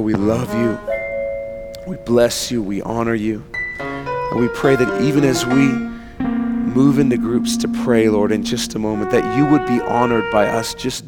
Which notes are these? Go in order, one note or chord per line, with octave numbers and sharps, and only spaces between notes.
F2
G#3
C#5 E5 C7
B6
C#3
B4
A#4
F4
G3
E3
F4
A#3
A#3 C4
F#4
A#4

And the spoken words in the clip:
we love you. We bless you. We honor you. And we pray that even as we move into groups to pray, Lord, in just a moment, that you would be honored by us just